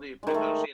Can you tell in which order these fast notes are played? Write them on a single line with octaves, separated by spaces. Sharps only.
G#3 D#3 G#4 A3